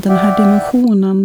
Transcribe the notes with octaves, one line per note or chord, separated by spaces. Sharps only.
D5 E5 F#5 G5 D6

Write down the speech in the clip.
den här dimensionen,